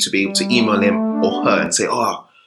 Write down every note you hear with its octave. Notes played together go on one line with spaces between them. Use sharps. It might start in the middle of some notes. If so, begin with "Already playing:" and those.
G3
A3
D4
B3
G3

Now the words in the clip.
to be able to email him or her and say, "Oh,